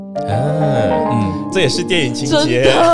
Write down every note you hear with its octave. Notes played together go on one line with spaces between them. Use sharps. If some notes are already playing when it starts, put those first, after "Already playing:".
Already playing: G3
D3 D5 F5
D#5 G5
D3
C5 D#5
G#3 D#5 G5
D#5 G5
D4
G5 A#5
D4 G#5 C6
G#2
F3
A#3
D4
D3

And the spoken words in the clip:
嗯，嗯，这也是电影情节，